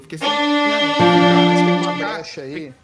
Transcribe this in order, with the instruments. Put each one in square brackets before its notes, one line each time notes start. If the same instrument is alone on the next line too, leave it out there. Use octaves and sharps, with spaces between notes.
[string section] D4
[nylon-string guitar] F3